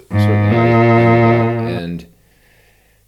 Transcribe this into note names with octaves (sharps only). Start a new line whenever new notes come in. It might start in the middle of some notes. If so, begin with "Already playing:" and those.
G#2
A#2